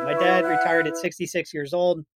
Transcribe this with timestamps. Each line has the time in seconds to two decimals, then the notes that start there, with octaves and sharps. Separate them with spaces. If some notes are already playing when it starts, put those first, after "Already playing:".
Already playing: E4 B4
0.17 C#5 C#6
0.44 F#5 F#6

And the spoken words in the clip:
My dad retired at 66 years old,